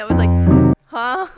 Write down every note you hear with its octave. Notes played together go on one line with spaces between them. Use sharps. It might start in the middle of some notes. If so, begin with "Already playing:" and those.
F2
C3 D#3 F#3